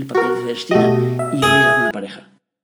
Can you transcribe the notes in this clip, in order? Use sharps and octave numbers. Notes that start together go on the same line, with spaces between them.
F#4 A#4
B2 A3 F#4 G4 D#5
E5
G#4